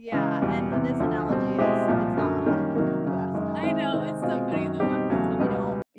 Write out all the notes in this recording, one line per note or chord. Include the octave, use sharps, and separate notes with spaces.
C#3 E3 G#3
E2 B2 G3
E2 C3 E3
D2 D3 F3
B2 G3 C4
B2 G#3 C4 E4 G4
C2 A#2 F3
F#2 D3 F#3 A#3
D#3 G3 A#3 C#4
C3 D#3 F#3 A#3
F#2 C#3 F#3
F#2 D#3 G#3
D#3 G#3 C4 E4
C3 D#3 G#3 C4
B2 G#3 C4 F4
F#2 D#3 F#3
B2 G3 C4 D#4 G4
E2 C#3 F#3 A3
C#2 B2 G3 B3